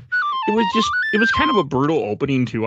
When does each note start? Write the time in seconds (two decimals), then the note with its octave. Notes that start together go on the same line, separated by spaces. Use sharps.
0.12 F#6
0.22 D6
0.32 C6
0.42 A5
0.57 A#5
0.73 C6
0.83 D6
0.93 F#6
1.03 A6
1.18 G6
1.33 C6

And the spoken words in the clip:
it was just it was kind of a brutal opening too.